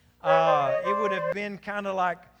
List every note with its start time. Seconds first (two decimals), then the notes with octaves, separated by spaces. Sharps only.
0.24 B4 C#5
0.44 C5 D5
0.63 C#5 D#5
0.82 C5 D5